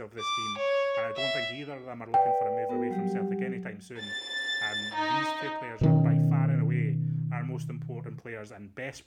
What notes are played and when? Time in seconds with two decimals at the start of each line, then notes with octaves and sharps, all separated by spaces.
0.19 D6
0.57 C#5
1.17 E5
2.14 B4 D5 G5
2.69 B3 F#4 A#4
2.89 F#3 G3 G4
3.99 A6
4.95 D#4
5.81 B2 D#3 C#4